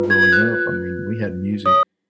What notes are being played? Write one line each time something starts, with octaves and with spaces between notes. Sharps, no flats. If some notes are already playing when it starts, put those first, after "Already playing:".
Already playing: F4 B4
G#6
F#6
C#5 D#6